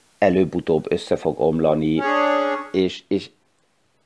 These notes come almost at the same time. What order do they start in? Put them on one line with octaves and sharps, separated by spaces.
C#4 C#5 G#4 D4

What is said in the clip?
előbb-utóbb össze fog omlani, és, és